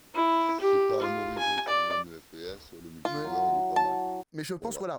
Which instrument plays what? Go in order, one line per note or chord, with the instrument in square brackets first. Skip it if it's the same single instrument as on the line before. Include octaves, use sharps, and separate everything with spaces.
[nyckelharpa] E4
G4
F4
G#5
D5
[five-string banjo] F4
[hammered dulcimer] F#3 E4
[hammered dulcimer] F#4 [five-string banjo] A5